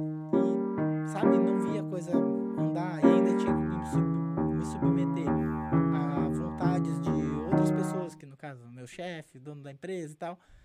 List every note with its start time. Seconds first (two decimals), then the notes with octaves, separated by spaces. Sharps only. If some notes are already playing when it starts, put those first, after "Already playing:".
Already playing: D#3
0.33 G3 A#3 C#4
0.78 D#3
1.23 G3 A#3 C#4
1.68 D#3
2.12 G3 A#3 C#4
2.57 D#3
3.02 G3 A#3 C#4
3.47 D#2
3.92 C#3 E3
4.37 D#2
4.82 C#3 E3
5.27 D#2
5.72 C#3 E3
6.17 D#2
6.62 C#3 E3
7.06 D#2
7.52 D#3 F#3